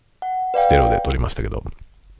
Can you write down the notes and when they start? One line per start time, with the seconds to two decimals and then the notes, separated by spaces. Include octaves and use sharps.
0.22 F#5
0.54 B4 D5 F5 G5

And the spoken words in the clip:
ステレオで撮りましたけど、